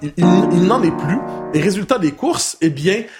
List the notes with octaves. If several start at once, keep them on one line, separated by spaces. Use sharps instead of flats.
D#3 F#3 A#3 D4 F4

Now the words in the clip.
il, n'en est plus. Et résultat des courses, eh bien,